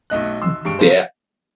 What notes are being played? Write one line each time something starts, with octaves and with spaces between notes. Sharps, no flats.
B1 A3 D#5 F#6
C6 E6
G2 G#3 C#6 D7
C#3 F3 A#3 C5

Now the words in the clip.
Det